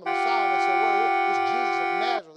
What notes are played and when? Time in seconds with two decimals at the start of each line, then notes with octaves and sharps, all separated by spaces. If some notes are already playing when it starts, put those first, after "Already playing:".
0.06 F4 G4 F#5 G5